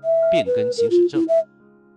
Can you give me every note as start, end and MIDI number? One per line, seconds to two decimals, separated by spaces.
0.04 0.40 76
0.46 0.71 71
0.77 0.86 70
0.90 1.06 65
1.14 1.23 64
1.28 1.39 76